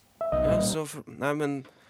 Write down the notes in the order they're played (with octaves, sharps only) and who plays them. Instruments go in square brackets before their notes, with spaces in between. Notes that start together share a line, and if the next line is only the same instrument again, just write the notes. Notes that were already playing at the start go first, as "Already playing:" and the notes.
[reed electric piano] E5
[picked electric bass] B1 [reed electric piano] D#5
[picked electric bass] A#2 G3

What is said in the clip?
Ja, så for, Nei, men